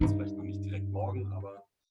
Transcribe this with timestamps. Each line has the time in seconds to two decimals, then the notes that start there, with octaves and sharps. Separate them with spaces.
0.01 G2 D#4